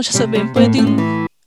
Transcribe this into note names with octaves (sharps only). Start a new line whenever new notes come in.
C3 G3
C3 G3
A2 A#3
A2 A3
G#3
E3